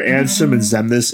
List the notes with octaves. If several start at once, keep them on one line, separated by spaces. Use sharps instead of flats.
F#3
B3
G3
G#3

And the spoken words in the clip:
Ansem and Xemnas